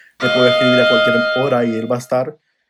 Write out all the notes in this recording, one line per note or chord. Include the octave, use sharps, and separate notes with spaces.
D#5 F5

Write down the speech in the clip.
le puedo escribir a cualquier hora y él va a estar.